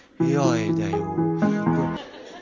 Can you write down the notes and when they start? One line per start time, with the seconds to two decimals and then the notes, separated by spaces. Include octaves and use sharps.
0.20 E3
0.44 E3
0.69 E3
0.93 G#4
1.17 E3
1.42 G#3
1.66 E2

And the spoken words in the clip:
Jaj, de jó. Akkor,